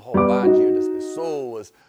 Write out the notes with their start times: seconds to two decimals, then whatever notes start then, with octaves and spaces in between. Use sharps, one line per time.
0.14 G3 B3 D6
0.43 D#4 F#4